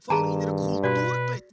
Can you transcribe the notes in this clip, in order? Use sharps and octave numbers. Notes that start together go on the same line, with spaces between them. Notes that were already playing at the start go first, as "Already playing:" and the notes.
G2 D#3 G#4 A5 A#5
B2 F#4 B4 D5